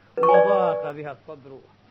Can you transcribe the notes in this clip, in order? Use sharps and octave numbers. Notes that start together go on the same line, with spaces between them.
B4
C#6
G#5
D5